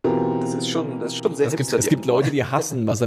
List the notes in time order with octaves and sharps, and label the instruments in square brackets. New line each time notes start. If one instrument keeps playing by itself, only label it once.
[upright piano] B2 E3 C4 F4 G4 A#4